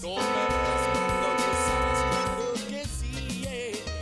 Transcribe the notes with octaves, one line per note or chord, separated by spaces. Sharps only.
B3 C4 A4